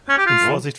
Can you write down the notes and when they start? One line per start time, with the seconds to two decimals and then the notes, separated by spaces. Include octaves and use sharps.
0.09 C#4
0.18 G4
0.27 F4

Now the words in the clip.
Und Vorsicht